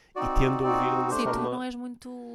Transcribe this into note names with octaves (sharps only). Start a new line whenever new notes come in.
C4 D#4 F#4 D5
C4 D#4 F#4
A3 D4 G4 C5
A#4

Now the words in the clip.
e tendo a ouvir de uma Sim, forma. tu não és muito